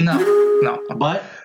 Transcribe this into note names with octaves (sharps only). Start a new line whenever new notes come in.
C#4
F#4
G#4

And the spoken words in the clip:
No, no. But